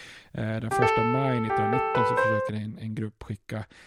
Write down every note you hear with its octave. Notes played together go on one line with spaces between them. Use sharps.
G4
A4
G4
A4
B4
C5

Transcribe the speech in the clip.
Eh, den första maj 1919 så försöker en, en grupp skicka